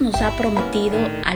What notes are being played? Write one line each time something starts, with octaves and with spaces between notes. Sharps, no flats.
E4 E5 G5
E3 A#3 B3 C#4 B5
A2 D3 D#3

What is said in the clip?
nos ha prometido a